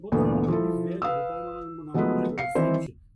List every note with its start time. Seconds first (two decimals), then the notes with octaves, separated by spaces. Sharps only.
0.12 G1 D2 A#2 E3 B3 D4
0.48 F3 E4 A4
1.02 B4 F5 D#6 E6
1.94 F3 F#3 G#3 A3 B3 B4
2.38 F5 C7 C#7
2.55 D#3 E3 C4 E4 C5